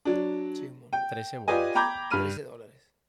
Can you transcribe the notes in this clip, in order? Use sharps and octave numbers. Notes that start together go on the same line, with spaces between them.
F#3 D4
G5
F4 G4 B4 D5 D#5 G#5
G5 A#5 B5 D6 G6 G#6
G2 B5 F6 D#7